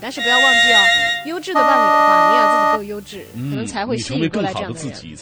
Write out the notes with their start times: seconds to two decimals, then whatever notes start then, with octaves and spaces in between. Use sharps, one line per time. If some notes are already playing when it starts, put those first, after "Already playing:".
0.21 F5 A#6
1.55 D4 D#5